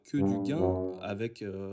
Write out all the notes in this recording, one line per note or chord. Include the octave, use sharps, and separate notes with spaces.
G2
F#2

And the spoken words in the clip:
que du gain avec,